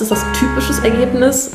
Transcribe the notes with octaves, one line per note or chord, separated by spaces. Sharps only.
C#2 G#2 C#4 G#4 A#5
G2 D3 B3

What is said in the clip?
Ist das ein typisches Ergebnis?